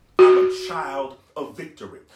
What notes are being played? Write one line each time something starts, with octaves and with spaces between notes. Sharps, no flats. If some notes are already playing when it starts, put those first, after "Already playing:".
F#4